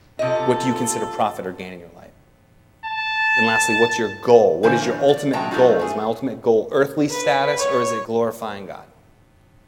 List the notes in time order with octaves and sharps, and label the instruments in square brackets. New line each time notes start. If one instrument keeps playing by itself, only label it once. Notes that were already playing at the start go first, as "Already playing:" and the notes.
[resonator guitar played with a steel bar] C3 D#5 [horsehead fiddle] F4 A4
[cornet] A5
[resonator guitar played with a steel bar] E2 D3 A#3 C5 G#5
A2 F3
D5
C3 F#3 D#5 G5 A5 A#5
F#2 A#2 A3 D#4 F4 F#4
A3 G#4
[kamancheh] B4
C#5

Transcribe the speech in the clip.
What do you consider profit or gain in your life? And lastly, what's your goal? What is your ultimate goal? Is my ultimate goal earthly status or is it glorifying God?